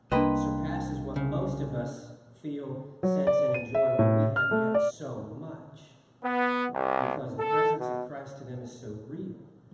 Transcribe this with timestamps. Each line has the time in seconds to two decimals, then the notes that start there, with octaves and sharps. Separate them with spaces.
0.12 C2 A#3 D4 B4 D#5 G5 B5 C6
1.16 C#3
3.03 F#3
3.27 D5
3.54 D#7
3.75 E5
3.99 A2
4.36 F6
4.51 A3
4.74 D5
6.24 B3
6.73 C2
7.39 A4
7.79 B2